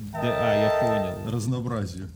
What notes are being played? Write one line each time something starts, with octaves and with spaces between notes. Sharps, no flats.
A4 A#4 D#5 E5 G5 A5